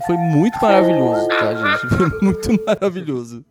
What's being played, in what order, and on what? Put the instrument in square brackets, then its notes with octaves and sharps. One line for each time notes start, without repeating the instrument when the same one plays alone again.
[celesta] F5 F#5 A5 A6
G5 A5
E4 C5 D#5 G#5 A#6 G7
F4 A4 D#5 F#5 A5
F6
A4